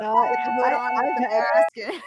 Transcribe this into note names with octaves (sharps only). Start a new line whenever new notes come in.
B5
F#5 A5
E5 G#5
D5 F#5
E5 G#5